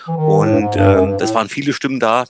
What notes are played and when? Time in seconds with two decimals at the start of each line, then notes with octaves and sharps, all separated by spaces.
0.08 E3
0.17 D#3
0.42 A2
0.52 G2
0.59 G#2
0.76 G2
0.93 F#2
1.06 G2
1.18 A2